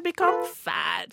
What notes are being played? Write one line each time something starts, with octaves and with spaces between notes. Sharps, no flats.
F4 A4 B4